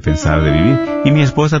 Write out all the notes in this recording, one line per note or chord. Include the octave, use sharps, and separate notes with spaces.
D#4
C#4
D4
D#4
E4
D4
C#4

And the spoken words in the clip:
pensar, de vivir. Y mi esposa